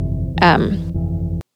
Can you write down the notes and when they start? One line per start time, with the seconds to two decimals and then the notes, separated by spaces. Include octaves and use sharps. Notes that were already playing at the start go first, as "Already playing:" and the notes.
Already playing: G1 F2 C3 E3
0.32 G1 F2 C3 E3
0.94 G1 F2 C3 E3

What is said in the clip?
um